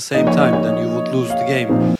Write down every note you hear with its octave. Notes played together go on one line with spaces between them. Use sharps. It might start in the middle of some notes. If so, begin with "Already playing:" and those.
F3 A#3 D#4 D#5
C#5
D#5
C#5
F5
A#2 F3 C4 D#4